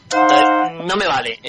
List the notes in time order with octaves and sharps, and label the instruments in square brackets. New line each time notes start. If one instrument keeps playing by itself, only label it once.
[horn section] D#4 C5 F5 F#5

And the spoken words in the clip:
Entonces no me vale.